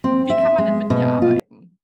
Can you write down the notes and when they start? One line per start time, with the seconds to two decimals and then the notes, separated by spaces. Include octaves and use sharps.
0.04 C4
0.30 E5
0.58 G#3
0.90 B2
1.22 F4